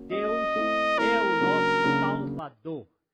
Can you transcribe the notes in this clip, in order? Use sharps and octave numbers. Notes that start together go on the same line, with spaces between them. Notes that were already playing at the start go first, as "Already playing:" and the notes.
Already playing: A#3 C#4 F#4
A#3 C#4 F#4 D#5
A3 C4 E4
A3 C4 E4 A#4
C#3 F#3 A#3 D4 F#4
C#3 F#3 A#3 D4 F#4